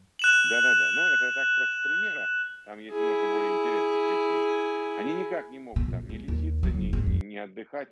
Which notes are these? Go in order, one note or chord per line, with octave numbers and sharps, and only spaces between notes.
F#6 E7 F#7
E4 G#4
B2
A#1
G#3
D#2
F#3
F1
G#2
F2